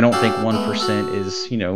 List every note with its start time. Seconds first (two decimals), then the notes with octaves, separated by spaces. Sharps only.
0.12 C#4 F#4 G4 A4 F5 A5
0.51 G#3 A3 B3
0.80 F#4 A4